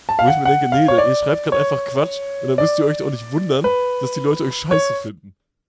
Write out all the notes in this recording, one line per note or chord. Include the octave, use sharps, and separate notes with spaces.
A5
F5
F#5
F#5
F5
C#5
D5
C#5
D5
B4
C#5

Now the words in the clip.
wo ich mir denke, nee, ihr schreibt gerade einfach Quatsch und dann müsst ihr euch doch nicht wundern, dass die Leute euch scheiße finden.